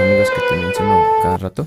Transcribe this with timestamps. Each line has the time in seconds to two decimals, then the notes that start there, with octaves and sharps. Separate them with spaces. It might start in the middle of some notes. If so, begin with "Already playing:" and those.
Already playing: C5
0.35 B4
0.79 A4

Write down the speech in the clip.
amigos que te menciono cada rato,